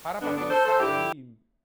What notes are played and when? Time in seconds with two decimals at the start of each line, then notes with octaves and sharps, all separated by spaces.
0.20 G2 D3 B3 D4
0.35 B3 D4
0.50 A4 C5
0.65 A4 C5
0.80 G2 D3 E4 G4